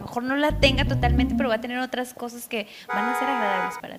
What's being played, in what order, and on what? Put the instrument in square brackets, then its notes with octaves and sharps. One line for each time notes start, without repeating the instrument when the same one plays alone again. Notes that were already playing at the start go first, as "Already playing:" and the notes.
[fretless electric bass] G1
A#1
D1
B2
C#2
C4
A#3
[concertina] G#4 A#4 B4 F#5